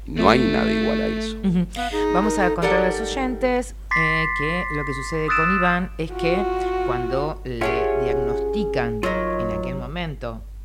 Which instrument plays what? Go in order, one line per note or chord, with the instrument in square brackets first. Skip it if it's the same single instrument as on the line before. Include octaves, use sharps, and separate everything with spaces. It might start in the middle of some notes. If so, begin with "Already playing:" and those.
[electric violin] A3
[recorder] B3 [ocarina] F5
[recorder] D#4 [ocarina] G#4
[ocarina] A#4
A4
[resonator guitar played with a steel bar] G3 D#4 A4 A#4 D5 F#5
[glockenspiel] C6 D6 A6 B6 C7
D#6 E6 F#6 A6 D7 E7
[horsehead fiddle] F4 F#4
[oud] C#4 D4 G4 [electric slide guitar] F4 E5 F#5 [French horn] G#4
[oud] F#3 D#4 [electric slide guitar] F4 A#4 D#5